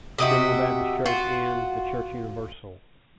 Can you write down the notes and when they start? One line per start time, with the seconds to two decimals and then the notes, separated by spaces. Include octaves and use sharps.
0.18 C3 F#4 G4 D#5 E5
1.06 F4 F#4